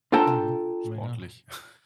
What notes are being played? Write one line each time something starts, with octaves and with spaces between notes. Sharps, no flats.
D4 F4 A4 G5 A5 A#5